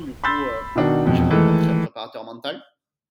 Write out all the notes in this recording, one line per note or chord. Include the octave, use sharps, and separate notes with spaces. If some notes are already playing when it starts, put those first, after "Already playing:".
B5 C6 E6 G6 A6
B2 D#3 D4 D#4 F#4
E1 F2 B2
D#3 E3 G#3 A3 A4